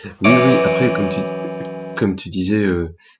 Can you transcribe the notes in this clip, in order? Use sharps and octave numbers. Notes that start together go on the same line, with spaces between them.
F#2 E3 C#5 D6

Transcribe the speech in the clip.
oui, oui. Après, comme tu comme tu disais, euh,